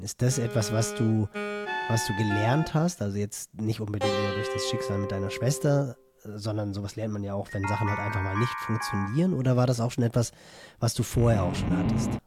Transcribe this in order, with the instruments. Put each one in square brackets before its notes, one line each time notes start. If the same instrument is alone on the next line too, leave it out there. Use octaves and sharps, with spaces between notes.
[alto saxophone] G#3
G#3
[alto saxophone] F#4 [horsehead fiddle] A5
[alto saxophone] F4
[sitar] C4 G4
[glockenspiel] A#6
A5 A#5 C#6 F6 C7 D#7
B5 D6 F#6 A6 B6 C#7
G6
C6 D6 G#6 A#6 D7
G#5 C#6 G#6 D7
[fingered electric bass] F#1
F#2 C#3
E1 A1 G2
F3 C#4 D4
F#1 G#2 C3 A3
C2 G#2 B2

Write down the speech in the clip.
Ist das etwas, was du was du gelernt hast, also jetzt nicht unbedingt nur durch das Schicksal mit deiner Schwester, sondern sowas lernt man ja auch, wenn Sachen halt einfach mal nicht funktionieren? Oder war das auch schon etwas, was du vorher auch schon hattest?